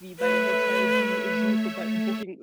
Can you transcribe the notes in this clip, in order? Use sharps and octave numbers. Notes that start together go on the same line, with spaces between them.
A3 B4 C#5 E5